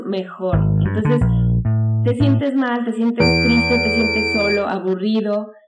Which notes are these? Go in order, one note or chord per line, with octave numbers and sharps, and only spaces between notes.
G#1
G2
D3
A#1
A2
A2
E2 D7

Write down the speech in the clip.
mejor. Entonces, te sientes mal, te sientes triste, te sientes solo, aburrido,